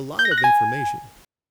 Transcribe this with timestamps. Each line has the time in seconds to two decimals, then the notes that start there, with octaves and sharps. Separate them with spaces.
0.19 G6
0.25 A#6
0.31 F#6
0.38 A#6
0.44 G#5